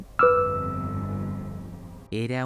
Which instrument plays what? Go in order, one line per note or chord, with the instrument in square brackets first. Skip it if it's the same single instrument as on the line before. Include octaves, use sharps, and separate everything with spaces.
[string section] G1 F2 [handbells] B4 D6 F6 [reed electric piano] E6